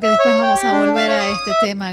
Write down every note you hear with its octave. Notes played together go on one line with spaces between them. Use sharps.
E5
C#5
G5
G4
D4
F5
C#5
D#6
E5